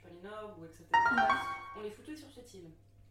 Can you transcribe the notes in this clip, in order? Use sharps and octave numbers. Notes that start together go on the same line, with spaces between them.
A#5
F6
G5
C#6